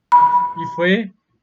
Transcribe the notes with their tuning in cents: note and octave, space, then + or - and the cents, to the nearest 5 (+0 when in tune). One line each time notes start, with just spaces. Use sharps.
B5 -20